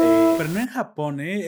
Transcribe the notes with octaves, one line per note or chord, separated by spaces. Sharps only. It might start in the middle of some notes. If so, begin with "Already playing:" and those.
Already playing: E4